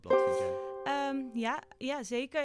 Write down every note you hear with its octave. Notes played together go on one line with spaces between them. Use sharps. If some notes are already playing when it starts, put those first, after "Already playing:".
G4 C5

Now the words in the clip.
blad, vind jij? Ehm, ja, ja, zeker.